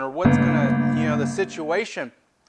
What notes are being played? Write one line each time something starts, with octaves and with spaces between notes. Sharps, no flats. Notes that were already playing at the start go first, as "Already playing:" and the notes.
G1 C#3 A3 A#3